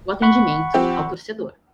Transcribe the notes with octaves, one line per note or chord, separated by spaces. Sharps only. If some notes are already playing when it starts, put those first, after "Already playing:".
F#5 B5 C#6
F3 C4 G4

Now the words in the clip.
o atendimento ao torcedor.